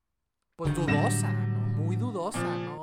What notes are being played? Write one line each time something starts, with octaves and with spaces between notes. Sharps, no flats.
F#1 D3 D#3
A2 D3 F#3 G3 A#6 E7
A#2 F3